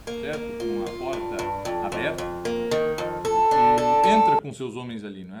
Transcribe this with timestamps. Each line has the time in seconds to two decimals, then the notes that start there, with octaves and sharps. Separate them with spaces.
0.07 A#3
0.33 A#3
0.60 F4
0.86 F4
1.13 G2
1.39 G2
1.65 F2
1.92 F2
2.18 F2
2.45 A#3
2.71 D#3
2.98 F2
3.25 A4
3.51 D4
3.78 A4
4.03 A4